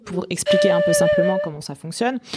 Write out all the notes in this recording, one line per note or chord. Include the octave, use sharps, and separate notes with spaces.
D5